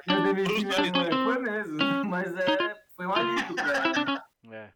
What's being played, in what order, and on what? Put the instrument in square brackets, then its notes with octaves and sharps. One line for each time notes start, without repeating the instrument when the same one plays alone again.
[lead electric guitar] D4
D4
C#4
C4
C#4
D#4
F4
F4
E4
D4
C#4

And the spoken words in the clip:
eu demiti minha dois, mãe. Foi mesmo, mas é, foi um alívio pra ela, né? É.